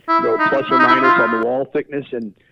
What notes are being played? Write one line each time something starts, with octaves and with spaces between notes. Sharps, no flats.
E4
D#4
E4
D#4
E4
F4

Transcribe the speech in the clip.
you know, plus or minus on the wall thickness, and